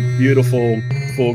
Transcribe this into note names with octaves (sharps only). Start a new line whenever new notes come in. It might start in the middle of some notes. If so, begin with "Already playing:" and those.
Already playing: B2
C#3